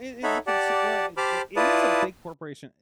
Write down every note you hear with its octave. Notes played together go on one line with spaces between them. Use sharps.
D#4 A4 C#5 E5 F#5 B5
G4 D5 F#5 A5
G4 C5 A5 B5 D6 F6
E4 F4 B4 D5 A5 D#6